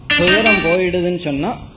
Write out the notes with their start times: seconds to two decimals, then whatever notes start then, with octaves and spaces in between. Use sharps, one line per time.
0.11 D4
0.28 D#4
0.47 G4